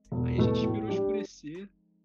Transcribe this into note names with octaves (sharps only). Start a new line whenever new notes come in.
E1
E2 B2 A3
A2
G3 D4 G4